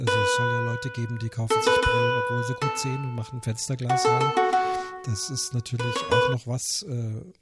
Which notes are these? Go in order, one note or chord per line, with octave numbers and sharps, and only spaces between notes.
B4
A4
B4
B4
A4
F#4
A4
A4
F#4
F#4
B4
C#5
B4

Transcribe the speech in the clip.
Also es soll ja Leute geben, die kaufen sich Brillen, obwohl sie gut sehen und machen Fensterglas rein. Das ist natürlich auch noch was, äh,